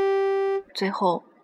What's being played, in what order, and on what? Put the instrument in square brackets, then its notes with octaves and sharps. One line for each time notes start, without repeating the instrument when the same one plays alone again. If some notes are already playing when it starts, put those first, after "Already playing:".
Already playing: [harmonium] G4